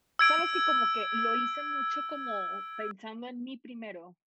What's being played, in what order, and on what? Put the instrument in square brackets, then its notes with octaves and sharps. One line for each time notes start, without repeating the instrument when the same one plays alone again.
[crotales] E6 G#6 D7